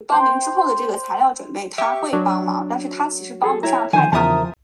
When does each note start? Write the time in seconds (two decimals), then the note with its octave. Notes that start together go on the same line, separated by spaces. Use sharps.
0.12 C5 G5 C6
1.78 G4 E5 C#6
2.13 F#3 D4
3.44 G#4 A4
3.63 E4 C#5 G5 A#5
3.93 D3 D#3 F3 C5 G#5
4.13 E2 C#3 F3 A#4 E5 A5 A#5 D#6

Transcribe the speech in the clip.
报名之后的这个材料准备他会帮忙，但是他其实帮不上太大的忙。